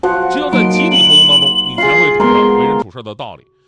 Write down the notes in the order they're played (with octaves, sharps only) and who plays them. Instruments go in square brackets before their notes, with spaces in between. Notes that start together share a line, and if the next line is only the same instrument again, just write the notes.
[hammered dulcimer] F3 [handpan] F#4 C5 F#5
[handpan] F#3 A#3 D#4 [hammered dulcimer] C6 [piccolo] D7
[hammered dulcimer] F#5 [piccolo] F#7
[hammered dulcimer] F4 G#4 [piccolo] C7
[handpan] G#3 B3 [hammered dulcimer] A#4 G#5 [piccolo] C6